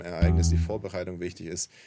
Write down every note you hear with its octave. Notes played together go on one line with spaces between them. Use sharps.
E2